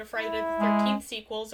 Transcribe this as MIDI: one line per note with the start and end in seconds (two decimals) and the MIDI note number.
0.16 0.90 64
0.59 0.94 56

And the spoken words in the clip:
or Friday the Thirteenth sequels,